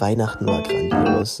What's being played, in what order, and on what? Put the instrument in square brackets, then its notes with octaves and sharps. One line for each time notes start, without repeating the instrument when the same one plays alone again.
[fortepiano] F6
[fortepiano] A3 [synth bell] B4
[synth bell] G4
[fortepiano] F2 D3 D#4 [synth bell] A#3
[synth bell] A3 G5 E7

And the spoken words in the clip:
Weihnachten war grandios.